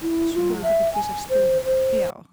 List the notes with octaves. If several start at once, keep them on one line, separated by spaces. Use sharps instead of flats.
E4
F4
E5
G#5
C5
C5